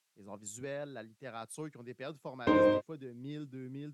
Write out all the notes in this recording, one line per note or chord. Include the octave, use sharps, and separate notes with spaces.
D4 D#4 A#4 C5